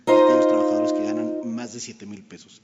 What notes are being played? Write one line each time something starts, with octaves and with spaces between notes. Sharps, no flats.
D#4 F4 C5 D#5